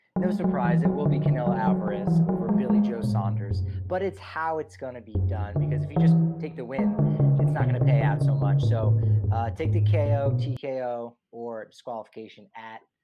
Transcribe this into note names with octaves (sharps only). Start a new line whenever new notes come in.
F#3
G#3
F#3
E3
F#3
D3
D3
F#3
F#3
F#3
E3
F#3
G#3
G#3
B2
A2
F#2
F#2
D3
E3
G#3
D3
C#3
D3
B2
C#3
D3
C#3
C#3
A2
A2
G#2
F#2
G#2
A2
B2